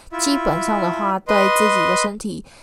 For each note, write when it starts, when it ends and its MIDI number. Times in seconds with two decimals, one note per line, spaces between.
0.12 1.10 64
0.12 1.10 65
0.12 1.10 76
1.28 2.04 71
1.28 2.04 75
1.28 2.04 84